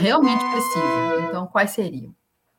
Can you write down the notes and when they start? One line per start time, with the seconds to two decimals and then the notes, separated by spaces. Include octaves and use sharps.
0.23 B3 C6
0.73 E4 B4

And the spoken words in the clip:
realmente precisa. Então, quais seriam?